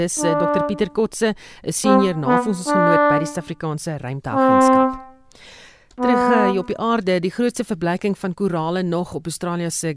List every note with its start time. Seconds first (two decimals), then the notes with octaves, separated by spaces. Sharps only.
0.19 D4
1.85 C4
2.26 B3
2.67 D4
4.34 C4
6.00 B3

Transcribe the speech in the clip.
Dis uh, Dr Pieter Kotse, 'n senior navorsingsgenoot by die Suid-Afrikaanse Ruimteagentskap. Terug uh, hier op die aarde, die grootste verblyking van korale nog op Australië se